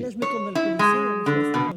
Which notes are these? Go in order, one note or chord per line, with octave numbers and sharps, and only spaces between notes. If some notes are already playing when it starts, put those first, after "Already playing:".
C#5
E4
G#3
D3
B2